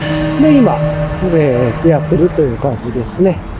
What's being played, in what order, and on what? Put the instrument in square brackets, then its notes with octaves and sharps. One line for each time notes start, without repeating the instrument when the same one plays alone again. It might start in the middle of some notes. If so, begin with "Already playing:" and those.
[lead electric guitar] D#3 [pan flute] D5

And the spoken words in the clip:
い。で、今、えー、やってるという感じですね。